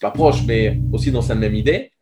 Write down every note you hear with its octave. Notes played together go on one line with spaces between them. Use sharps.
F#1 B1 G3 D4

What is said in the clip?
pas proche, mais aussi dans sa même idée.